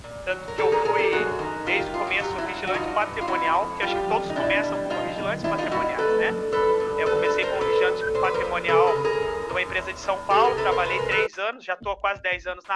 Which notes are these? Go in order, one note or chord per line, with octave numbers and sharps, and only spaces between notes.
A#2
F#3
A#4
A#2 G4 A4
G#4 A#4
A#2 G#4 A#4
G4 A4
F#2 F#4 G#4
D#3
G3 F4 G4
F#2 F4
F#4
F#3 F4 G4
E4 F#4
G2
F#4
G2 D#4 F4
G2
F4
F2 E4 F#4
F2
G3 F4 G4
F2
D#4
B2 D4 E4
G3
B2 D#4 F4
B2
D#3 D4 E4
D#4 F4
G2 E4 F#4
D#3 A4 B4
G2
G2 A4 B4
G2
G2 A4 B4
A4 B4
G2
A#4 C5
A#2 A4 B4
F#3
A#2 C5
B4
A#4 C5
F#3
C#3 A4 B4
G#4 A#4
C#3
G#4 A#4
F#2
F#2
E2
E2
C3 G4 A4
G#4 A#4
C3 A4 B4
A#4 C5
G#3 B4
A#4
D#3 A4 B4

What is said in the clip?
tanto que eu fui desde o começo vigilante patrimonial, que acho que todos começam como vigilantes patrimoniais, né? Eu comecei como vigilante patrimonial numa empresa de São Paulo, trabalhei três anos, já estou há quase dez anos na